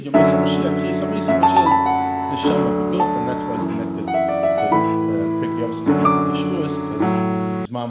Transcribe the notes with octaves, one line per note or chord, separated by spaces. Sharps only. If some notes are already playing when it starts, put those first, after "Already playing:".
F#2 D3 F#3 E5
F#2 F#3 E5
A5
A5
B5
A5
F#5
D2 D3 F#3
A5
F#2 E3
F#5
E5
D5
E5
F#5
A2 E3 B5
F#2 D3 F#3
D6
A2 F#3